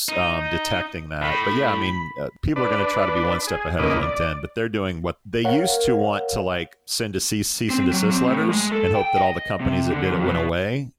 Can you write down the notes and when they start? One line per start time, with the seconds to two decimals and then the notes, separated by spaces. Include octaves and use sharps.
0.09 D#4
1.22 A2 B5
2.56 D4 B4
3.47 G#4
3.79 E2 A#2 C#3 D#5 B5 D6
4.02 D5
5.44 A#4 C#5 F5 F#5
7.70 C4
7.93 F#3
8.11 C4
8.28 A2
8.50 G#3
8.72 A4
8.96 G5
9.18 D#5
9.61 C3
9.92 D3
10.08 F2
10.24 B2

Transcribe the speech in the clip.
um, detecting that. But yeah, I mean, uh, people are going to try to be one step ahead of LinkedIn, but they're doing what they used to want to like send a cease, cease and desist letters and hope that all the companies that did it went away